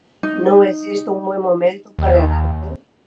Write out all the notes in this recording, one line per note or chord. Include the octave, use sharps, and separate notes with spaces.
D#4
D#2